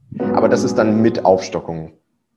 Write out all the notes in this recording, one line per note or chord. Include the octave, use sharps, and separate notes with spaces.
G#2 F#3 B3 C#4
D4
G#4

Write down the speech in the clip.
Aber das ist dann mit Aufstockung